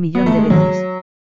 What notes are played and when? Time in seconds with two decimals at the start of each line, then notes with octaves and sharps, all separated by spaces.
0.15 B3
0.26 A3
0.38 G#3
0.50 F#3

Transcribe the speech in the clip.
millón de veces.